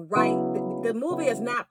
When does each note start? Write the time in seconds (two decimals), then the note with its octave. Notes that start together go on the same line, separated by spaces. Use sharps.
0.15 C#3 F#3 B3 E4
1.10 C#3 F#3 B3 E4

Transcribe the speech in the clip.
right. The, the movie is not